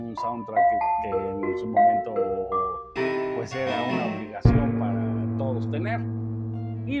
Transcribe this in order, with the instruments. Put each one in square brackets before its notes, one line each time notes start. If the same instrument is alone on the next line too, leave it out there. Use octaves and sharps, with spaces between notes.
[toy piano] B5
F5
A5
A#4
F#4
F5
A#4
D6
[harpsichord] C3 D#3 E3 D#4 A4 B4
C#5 F5 F#5
A#3 B3 D#4 E4 A4
D#3 F3 F#3 A3
[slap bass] A2 A#3 C#4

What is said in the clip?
un soundtrack que, que en su momento pues era una obligación para todos tener. Y